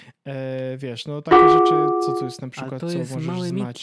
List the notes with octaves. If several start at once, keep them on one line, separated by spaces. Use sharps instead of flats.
F4 F#4 G#4 F#5 D6